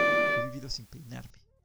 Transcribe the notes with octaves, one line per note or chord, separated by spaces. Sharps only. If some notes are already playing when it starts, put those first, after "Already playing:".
Already playing: D5